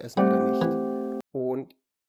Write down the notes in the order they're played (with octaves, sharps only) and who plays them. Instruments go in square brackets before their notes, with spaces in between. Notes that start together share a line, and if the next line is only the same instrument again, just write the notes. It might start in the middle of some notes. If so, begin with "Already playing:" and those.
[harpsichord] G3 [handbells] A3 C4 G4 C5 F#5
[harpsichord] E3